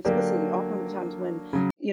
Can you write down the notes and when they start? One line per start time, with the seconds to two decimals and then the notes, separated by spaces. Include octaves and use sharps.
0.05 D3 F#3 A#3 D4 G4
1.53 C#3 F#3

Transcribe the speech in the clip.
explicitly. Oftentimes when, you